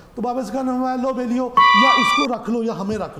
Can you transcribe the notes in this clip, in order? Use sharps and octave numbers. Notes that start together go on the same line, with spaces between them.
B5 C#6 D6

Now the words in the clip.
تو بابا سرکار نے فرمایا لو بیلیو یا اس کو رکھ لو یا ہمیں رکھ